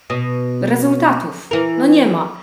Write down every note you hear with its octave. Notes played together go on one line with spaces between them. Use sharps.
B2
E3 A#4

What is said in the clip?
rezultatów. No nie ma.